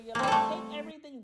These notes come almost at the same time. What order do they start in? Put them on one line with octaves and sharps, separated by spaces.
A#3 C4 G3 A4 A3